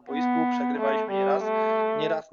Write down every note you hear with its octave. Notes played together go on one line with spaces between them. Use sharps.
B3
A3
G3
A3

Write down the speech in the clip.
boisku, przegrywaliśmy nieraz. Nieraz